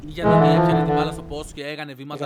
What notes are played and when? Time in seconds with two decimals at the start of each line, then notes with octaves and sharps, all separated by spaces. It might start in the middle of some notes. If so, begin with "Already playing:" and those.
0.23 E3 G#3
0.39 D3
0.55 F3
0.70 D3
0.87 D3